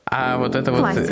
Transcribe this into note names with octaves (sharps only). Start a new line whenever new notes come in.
F1
E2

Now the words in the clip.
А вот это классика.